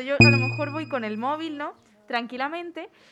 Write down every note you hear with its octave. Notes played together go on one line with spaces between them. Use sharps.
A#2 D#7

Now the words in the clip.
Yo a lo mejor voy con el móvil, ¿no? Tranquilamente.